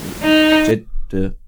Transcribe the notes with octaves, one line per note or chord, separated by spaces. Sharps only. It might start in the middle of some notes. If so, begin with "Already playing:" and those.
D#4